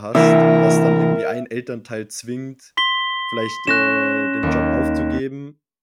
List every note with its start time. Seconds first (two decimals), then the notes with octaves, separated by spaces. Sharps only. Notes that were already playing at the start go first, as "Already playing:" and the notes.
0.15 C3 E3 A#4 E5
2.77 C6 B6 G7
3.67 C#4 F#6 A#6 E7
4.43 D#2 A#3